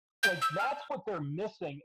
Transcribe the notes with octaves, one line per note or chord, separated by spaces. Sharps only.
G6
E6
F6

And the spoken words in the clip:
like that's what they're missing.